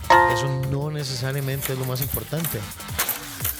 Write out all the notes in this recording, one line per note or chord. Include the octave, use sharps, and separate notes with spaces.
F3 A#5